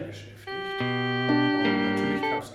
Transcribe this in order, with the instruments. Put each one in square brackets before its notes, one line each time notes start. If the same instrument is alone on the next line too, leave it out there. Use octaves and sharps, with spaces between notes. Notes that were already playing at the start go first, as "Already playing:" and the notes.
[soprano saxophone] G4
[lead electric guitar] B2
[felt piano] D4
[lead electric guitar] G3 A#3
A4